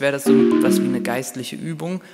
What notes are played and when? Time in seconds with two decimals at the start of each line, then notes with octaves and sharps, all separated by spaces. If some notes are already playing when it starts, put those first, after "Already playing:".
0.26 A#3 D4 G4
0.39 F4
0.52 D#4
0.65 G3 F4